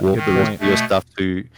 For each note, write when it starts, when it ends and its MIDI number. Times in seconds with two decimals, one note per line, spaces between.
0.16 0.48 51
0.60 0.84 47
0.60 0.84 57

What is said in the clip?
warp the rest of your stuff to.